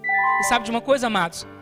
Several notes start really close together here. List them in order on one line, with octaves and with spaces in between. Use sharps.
B6 G5 A6 B5 C6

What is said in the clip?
E sabe de uma coisa, amados?